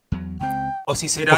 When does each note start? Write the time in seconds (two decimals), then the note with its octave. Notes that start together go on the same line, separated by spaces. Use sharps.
0.12 E2 F#3
0.41 C#2 C4 G5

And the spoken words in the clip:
o si será...